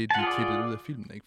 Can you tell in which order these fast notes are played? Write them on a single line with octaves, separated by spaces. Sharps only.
A5 F#5 F4 G#4 D5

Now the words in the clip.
at de er klippet ud af filmen, ikke?